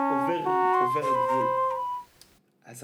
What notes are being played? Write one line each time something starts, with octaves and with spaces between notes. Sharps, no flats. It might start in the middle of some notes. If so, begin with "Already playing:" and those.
Already playing: C#4 A5
F#4 A#5
C6
C5 C6
B5
A#5
B5
C6
A#5
B5